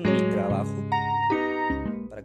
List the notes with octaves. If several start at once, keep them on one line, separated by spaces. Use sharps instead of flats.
A2 F#3 G#3 F#4 C#5
G#2 C#3
F#5 A#5 A#6
B3 D#4 G4 C#7
C#2 C#4
G#3 A#3